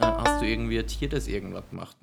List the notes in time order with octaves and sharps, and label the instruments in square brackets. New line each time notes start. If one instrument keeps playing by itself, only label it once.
[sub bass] G#1 [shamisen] E4
[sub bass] G#1 [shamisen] D4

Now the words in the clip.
hast du irgendwie ein Tier, das irgendwas macht,